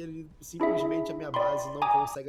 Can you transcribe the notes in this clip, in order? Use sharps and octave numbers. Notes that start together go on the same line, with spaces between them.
D4 E4 G#4 E5
D5 G5 B5 C6
G#5 A#5 D6 D#6